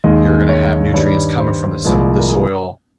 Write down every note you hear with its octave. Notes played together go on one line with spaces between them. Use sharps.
D#2 D#3 G#3 D#5
C#5
G2 D#3 G3 C#5
C5
C2 A#2 F3 G#3
A#4
G#4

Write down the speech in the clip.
you're going to have nutrients coming from the so, the soil